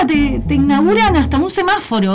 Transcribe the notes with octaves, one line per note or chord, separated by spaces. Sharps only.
F#1 A3
D#2 E3
G#3
D#2 A#2 C#4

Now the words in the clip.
te, te inauguran hasta un semáforo,